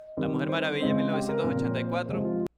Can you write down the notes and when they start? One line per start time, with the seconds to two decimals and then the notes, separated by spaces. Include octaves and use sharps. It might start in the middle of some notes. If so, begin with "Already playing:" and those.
Already playing: D#5
0.17 D#3 G3 C4
0.49 C5
0.80 C#3 G#3 C4
1.13 G4
1.29 A#4
1.44 A#2 F3 C4
1.69 C#5
1.77 C5
1.93 C5
2.08 C3 F3 G#3 G#4
2.25 F4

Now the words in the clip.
La Mujer Maravilla 1984,